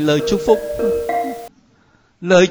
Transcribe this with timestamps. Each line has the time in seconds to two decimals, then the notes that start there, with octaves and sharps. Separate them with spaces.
0.19 A#4
0.49 D5
0.79 A#4
1.09 F5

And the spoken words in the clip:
lời chúc phúc. Lời